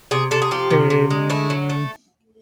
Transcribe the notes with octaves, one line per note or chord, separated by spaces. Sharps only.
C3 G#4
C3 A4
G#4
F3 G4
C3
C3
G#3
A3 E4
F#3
A3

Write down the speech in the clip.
Em,